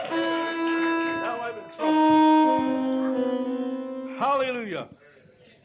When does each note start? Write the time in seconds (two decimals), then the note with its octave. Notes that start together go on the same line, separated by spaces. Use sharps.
0.10 E4
0.44 E4
1.79 D#4
2.46 C4
3.13 B3
3.47 C4